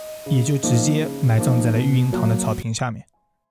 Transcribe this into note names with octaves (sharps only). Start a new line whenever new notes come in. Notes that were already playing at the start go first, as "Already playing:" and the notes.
Already playing: D#5
C#3
F3 A#3 D#4
C#3
F3 A#3 D#4
B2
F#3 A#3